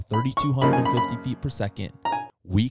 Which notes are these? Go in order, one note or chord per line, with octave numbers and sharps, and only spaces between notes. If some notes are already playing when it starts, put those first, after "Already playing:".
B5
C#6
F#2 C#3 F3 A#3 D#4 B5
G#5
B5
B5
A#5
G#5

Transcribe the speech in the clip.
3,250 feet per second. We